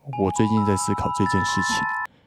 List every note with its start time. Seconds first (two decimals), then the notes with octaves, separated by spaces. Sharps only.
0.13 G#5
0.36 B5
0.57 E6
0.80 E6
1.03 B5
1.26 E6 A6
1.48 C6
1.59 A6
1.71 A5